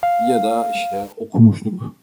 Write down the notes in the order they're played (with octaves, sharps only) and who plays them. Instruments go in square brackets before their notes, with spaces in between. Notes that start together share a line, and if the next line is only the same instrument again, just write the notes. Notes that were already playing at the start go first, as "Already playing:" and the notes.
[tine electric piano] F5